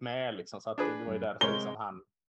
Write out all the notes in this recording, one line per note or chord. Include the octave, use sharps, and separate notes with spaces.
D4 G#4 B4
C3 G#3 A#4 C5 C#5 G7